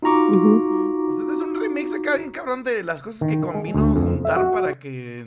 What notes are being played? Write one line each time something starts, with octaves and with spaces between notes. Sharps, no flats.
D#4 F4 F#4 A#5 C#6 D6
D#3
G#3
D2
F2
E5
F#4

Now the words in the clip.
Ujú. Usted es un remix acá bien cabrón de las cosas que convino juntar para que